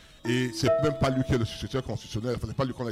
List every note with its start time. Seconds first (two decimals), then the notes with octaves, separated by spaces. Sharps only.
0.25 E4
0.67 A#4 E5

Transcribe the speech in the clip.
Et c'est même pas lui qui est le successeur constitutionnel, enfin, c'est pas lui a